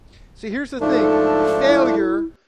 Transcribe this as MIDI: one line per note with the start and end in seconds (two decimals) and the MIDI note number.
0.81 2.14 44
0.81 1.95 53
0.81 1.95 57
0.81 1.95 62
0.81 1.44 63
0.81 2.14 69
1.67 2.24 64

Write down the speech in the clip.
See, here's the thing failure